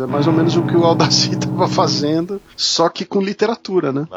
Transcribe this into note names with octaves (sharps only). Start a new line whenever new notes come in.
B1 C#3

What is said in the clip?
É mais ou menos o que o Aldaci estava fazendo, só que com literatura, né?